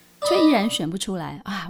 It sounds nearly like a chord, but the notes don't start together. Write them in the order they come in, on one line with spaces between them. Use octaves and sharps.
D5 B5 D#5